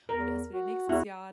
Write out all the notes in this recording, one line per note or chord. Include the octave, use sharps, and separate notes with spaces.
E2 A#4
F#4
E2 E4 F#4